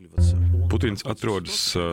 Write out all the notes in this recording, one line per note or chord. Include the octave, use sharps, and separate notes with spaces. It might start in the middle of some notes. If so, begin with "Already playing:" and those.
F2